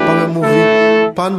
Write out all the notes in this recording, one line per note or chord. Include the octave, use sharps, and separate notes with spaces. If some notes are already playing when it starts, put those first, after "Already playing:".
Already playing: E3 A3 D4 G4 B4
A3 E4 A4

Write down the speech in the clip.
Paweł mówi: Pan